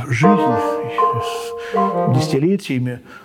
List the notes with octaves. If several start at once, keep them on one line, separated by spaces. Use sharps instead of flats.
D#4 A#4 F5 C6
D#4
D4
A#4 F5 C6
G3 A#4 F5 C6
F3
D#3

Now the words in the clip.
жизнь, десятилетиями,